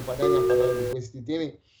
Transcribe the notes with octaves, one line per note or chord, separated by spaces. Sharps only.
F#4
B4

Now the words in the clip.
Padania a parlare di questi temi